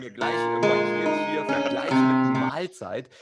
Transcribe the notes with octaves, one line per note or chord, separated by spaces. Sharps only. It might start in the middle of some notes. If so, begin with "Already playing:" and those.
A#2
G#3
D#4
C#4
C3
C3